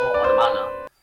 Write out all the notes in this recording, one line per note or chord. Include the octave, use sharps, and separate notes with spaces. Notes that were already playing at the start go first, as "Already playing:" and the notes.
Already playing: B4
D5
C5